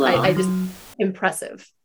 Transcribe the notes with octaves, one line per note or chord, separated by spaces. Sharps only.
C3
D#3
F#3